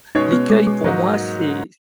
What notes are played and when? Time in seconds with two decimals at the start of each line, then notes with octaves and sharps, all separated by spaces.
0.15 B2 G#3 C#4 D#4 G#4 C#5
0.33 B3
0.50 G#3
0.67 G#3
0.84 G#2 F3 F#3 A#3 D#4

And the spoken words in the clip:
l'écueil, pour moi, c'est